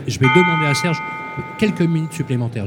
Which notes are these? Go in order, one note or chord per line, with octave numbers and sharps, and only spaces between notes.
A5 D#6 F#6 C7 D7 G7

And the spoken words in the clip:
je vais demander à Serge quelques minutes supplémentaires,